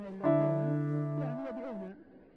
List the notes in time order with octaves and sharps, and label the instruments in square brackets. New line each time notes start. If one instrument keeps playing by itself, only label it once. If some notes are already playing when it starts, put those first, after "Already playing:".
[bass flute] D3 [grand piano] D4 E4